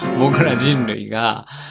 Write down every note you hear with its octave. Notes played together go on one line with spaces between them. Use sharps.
F#3 G3 A3 C4 F4
G#1 A2 D#5 F6 D7 D#7